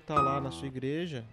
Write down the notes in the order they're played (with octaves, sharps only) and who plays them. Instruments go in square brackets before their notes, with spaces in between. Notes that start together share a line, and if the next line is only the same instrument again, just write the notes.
[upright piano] E2 D#6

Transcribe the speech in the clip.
tá lá na sua igreja,